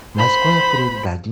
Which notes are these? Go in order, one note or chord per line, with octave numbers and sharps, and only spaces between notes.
C5 B5